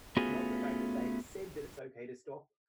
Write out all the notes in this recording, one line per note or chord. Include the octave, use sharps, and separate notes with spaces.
A3 B3 C#4 F4 F#4 G#4